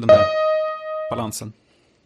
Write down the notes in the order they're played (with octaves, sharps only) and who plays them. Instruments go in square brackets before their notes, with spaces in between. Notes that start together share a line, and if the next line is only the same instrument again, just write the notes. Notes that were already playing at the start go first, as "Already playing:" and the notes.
[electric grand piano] D#5